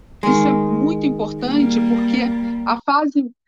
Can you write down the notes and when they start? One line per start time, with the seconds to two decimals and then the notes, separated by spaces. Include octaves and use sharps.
0.23 D#3 G#3
1.42 G3 A#3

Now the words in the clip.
isso é muito importante porque a fase